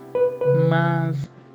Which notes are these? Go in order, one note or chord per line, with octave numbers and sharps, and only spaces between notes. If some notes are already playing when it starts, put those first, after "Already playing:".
B4
C#3 B4